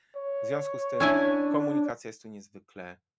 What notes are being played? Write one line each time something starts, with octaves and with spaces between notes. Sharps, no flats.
C#5
C#4 D4 E4 G#5